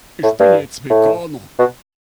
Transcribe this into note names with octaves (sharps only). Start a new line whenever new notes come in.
A2
G2
A2
B2